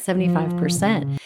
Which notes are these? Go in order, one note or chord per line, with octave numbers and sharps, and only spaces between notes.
F3
C#3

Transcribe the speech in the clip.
75%.